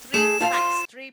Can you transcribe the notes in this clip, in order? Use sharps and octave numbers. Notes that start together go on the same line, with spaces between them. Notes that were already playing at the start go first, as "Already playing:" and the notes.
A3 G#4 E7
F4 C5 F5 A5
C6